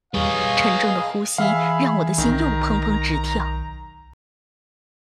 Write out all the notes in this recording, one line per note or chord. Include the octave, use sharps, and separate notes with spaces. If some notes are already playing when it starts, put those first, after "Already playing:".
E2 G3 G#4 B4 C#5 D#5 F5
E3 G#4 E5 F5 B5
B1 D#3 A#5